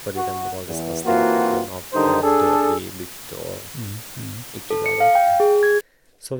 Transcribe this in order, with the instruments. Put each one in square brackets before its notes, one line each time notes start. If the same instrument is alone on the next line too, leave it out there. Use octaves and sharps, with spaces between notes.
[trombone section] F#4
E2
E3 A#3 C4 F4 F#4
G2 D3 D#3 D#4 G4 C5
D4 G#4 A4
[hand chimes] A4
C#7
F5
G5
G#4
G#6